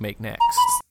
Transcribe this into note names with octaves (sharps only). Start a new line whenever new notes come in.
A#5
B5